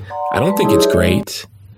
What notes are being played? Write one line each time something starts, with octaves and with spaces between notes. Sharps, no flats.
D5 F#5 A#5 C6
F#3 G#3 B4 A5 C6
D#4 E4 G4 G#4 C#5 D#5
G4 C#5 D5 E5
G#3 C4 D4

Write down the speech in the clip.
I don't think it's great.